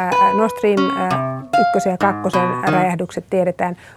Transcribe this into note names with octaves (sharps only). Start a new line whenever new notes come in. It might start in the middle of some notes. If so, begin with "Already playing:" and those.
B4
C#4
C3
F5
G#2
B2
D#3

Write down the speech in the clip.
Nord Stream 1 ja 2 räjähdykset tiedetään.